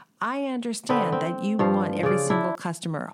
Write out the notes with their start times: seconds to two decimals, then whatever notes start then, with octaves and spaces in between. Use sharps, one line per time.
0.89 D3 B3 C4 B4
1.12 C4
1.59 G2 F3 F5
2.03 C#3 F4 D5
2.30 D4 E4